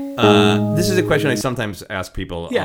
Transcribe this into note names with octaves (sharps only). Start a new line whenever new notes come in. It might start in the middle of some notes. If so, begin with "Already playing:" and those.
Already playing: C#4
A2 G#3 D#4 G#4 D#5